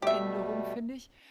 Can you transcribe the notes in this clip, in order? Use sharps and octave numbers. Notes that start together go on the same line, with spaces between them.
B2 G3 A3 G4 E5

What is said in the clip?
Änderung, finde ich.